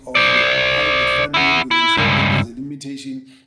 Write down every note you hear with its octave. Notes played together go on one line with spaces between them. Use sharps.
C5 D5
E4 F#5
E4
C#2 G2